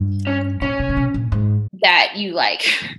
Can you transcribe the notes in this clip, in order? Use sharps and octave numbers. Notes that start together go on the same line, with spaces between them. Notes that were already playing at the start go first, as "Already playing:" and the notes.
Already playing: G2
C#4
A#2 C#4
B2
A#2
B2
A#2
G#2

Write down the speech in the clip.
that you like